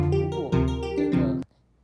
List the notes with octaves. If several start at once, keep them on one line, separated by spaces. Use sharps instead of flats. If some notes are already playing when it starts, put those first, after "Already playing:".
Already playing: F2 D3 F3 F4
G4
A#4
D2 C3 F3 A#4
A#4
G4
D4
D2 C3 F3 C4